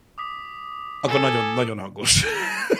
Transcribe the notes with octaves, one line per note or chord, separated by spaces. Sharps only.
D6 D#6 B6
A4 G#5